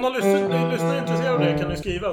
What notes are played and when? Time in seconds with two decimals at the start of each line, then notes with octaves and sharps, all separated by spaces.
0.21 G3
0.50 E3
0.79 E3
1.06 E3
1.35 D3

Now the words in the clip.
någon lyssnar, lyssnar är intresserad av det kan ni skriva